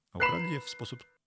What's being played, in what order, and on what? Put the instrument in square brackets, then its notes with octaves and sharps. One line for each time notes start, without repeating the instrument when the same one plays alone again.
[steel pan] A#4 B4 B5 [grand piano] F#6 C7 E7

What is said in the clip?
A ukradli je w sposób